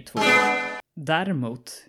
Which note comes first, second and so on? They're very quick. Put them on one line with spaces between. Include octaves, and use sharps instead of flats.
G#3 D4 B3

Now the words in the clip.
två år. Däremot,